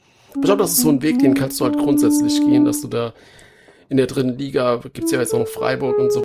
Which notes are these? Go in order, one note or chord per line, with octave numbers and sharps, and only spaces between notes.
C#4
B3
B3
C#4
D4
E4
A4
A4
G#4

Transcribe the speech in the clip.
Ich glaube, das ist so ein Weg, den kannst du halt grundsätzlich gehen, dass du da in der dritten Liga, gibt's ja jetzt auch noch Freiburg und so